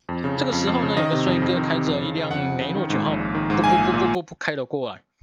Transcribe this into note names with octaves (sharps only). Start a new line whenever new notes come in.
F2
C#3
C#3
F2
F2
C#3
D#3 D#5
C3
F2
F2
D#3
C3
F2
C#3
C#3
F2 F#5
F2
C#3
D#3
G#2
A#1
A#1
D#3
G#2
A#1 G#5
A#2
A#2